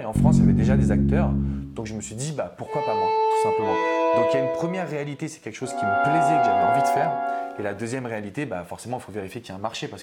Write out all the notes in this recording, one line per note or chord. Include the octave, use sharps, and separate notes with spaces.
F#1
C#2
A4
E4 B4
B3 C#4 F#4 G4 C#5 F5